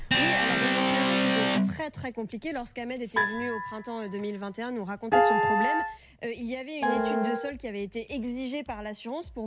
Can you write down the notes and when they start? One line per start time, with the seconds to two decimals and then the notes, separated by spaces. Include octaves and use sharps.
0.11 G3 C4
3.16 B5 G#6 A6
5.12 G#4 F5 A5
6.82 A3 C4 A#4 B4 G#5 G#6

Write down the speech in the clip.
Oui, alors dans un premier temps, c'était très très compliqué. Lorsqu'Ahmed était venu au printemps euh, 2021 nous raconter son problème, euh, il y avait une étude de sol qui avait été exigée par l'assurance pour